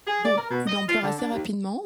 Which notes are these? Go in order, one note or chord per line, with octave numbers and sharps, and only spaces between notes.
G#4
D5
A#4
B2
D#5
F4
D3
D4
D#2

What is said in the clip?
beau de l'ampleur assez rapidement.